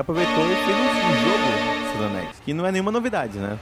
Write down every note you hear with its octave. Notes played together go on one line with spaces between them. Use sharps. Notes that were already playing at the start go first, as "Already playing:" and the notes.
A#3 D4 A4 C#5 D#5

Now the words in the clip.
aproveitou e fez um, um jogo dos seus anéis, que não é nenhuma novidade, né?